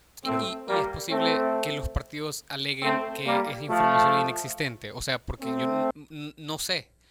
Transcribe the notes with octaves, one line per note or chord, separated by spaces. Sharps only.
A3 C4
G3 A#3
A3 C4
A3 C4
G3 A#3
F3 A3
A3 C4